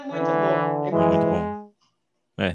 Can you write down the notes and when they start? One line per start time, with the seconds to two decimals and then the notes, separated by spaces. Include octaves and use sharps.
0.12 D3 E3
0.92 E3 G#3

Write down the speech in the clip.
muito bom. É muito, é muito bom. bom. É,